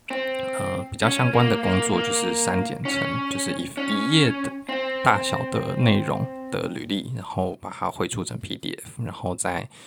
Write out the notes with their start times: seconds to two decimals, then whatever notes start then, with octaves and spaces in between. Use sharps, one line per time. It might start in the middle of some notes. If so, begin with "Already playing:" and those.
0.10 C4
1.03 C#4
1.33 A#3
1.63 A#3
1.94 A#3
2.85 C#4
3.77 C#4
4.69 C4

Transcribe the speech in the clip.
呃比较相关的工作，就是删减成就是一一页的 大小的内容的履历，然后把它汇出成 PDF，然后再